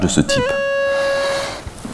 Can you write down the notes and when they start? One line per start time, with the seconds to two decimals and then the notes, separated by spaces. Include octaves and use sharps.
0.29 C#5
0.38 B4
0.46 C#5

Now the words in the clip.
de ce type.